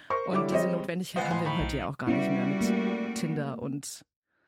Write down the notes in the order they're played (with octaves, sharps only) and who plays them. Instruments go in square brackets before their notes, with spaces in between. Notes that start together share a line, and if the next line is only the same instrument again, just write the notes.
[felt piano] A#4 C5 C#6
D3 G3 E4 C#5 D6
G3 G#3 C4 C#5 D#5
[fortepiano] C#2 F5 [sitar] B3 C5 [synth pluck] D#5 F#5
[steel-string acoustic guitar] A2 F5 [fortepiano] G#5 C6
[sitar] D#3 [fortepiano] B5 C#6
[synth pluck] B1
[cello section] G3 F#4 [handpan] B3 C#4 E4
[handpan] A3 A#3